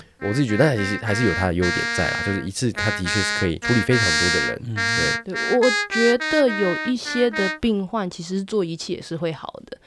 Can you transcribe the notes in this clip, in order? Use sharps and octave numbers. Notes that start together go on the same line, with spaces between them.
C4
C4
C4
A#3
A#3
G#3
G#3
A#3
A#3
A#3
A#3
G#4
G4
D#4
D#4
D4
D#4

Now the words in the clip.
我自己觉得还是还是有它的优点在啦，就是一次它的确是可以处理非常多的人。嗯，对，对，我觉得有一些的病患其实做仪器也是会好的。